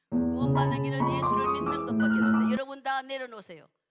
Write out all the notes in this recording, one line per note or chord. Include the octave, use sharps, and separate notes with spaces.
E2
C#3
A5 B5
C#3
F2 B5 C#6
C6 D6
G#3
C#6 D#6
E3
D6 E6
A2
F#6
F6
A2 E6 F#6
D6 E6